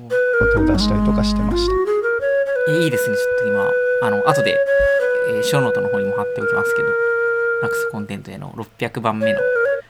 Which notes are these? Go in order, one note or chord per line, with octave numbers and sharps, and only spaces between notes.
B4
A#4
D#4
F#3
G#3
F4
F#4
G#4
A#4
C#5
C#5
B4
B4
C#5
C#5
B4
A#4
C#5
B4
A#4
C#5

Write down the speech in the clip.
ことを出したりとかしてました。いいですね。ちょっと今あの後で、えー、ショーノートの方にも貼っておきますけど NAX コンテントへの600番目の